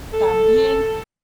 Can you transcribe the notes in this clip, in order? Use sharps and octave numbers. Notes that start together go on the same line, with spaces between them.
A4